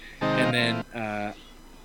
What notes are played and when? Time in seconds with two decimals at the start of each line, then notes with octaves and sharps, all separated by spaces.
0.21 C3 D#3 G#3 C4 D#4 A5
0.33 G5
0.45 F5
0.57 E3 A3 C4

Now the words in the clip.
and then.